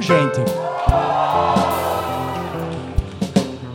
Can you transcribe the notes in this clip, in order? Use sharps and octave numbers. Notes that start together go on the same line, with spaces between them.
A4 C5 F#5